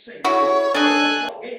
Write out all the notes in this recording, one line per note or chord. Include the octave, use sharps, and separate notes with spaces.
E4 F#4 C#5
D4 D#4 A4 G#5 F#6